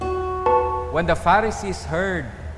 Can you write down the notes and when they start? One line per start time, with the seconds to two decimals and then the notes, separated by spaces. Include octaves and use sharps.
0.01 F#4
0.46 B4 A5 C#6